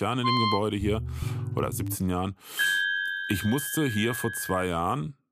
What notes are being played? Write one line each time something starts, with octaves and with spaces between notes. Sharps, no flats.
C6
D#2 B2
G#2 B2 D3
G#2 D4
G6 G#6 G7